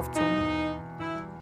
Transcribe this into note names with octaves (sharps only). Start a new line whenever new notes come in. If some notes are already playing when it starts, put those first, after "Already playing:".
Already playing: E2 B2
D#4
E4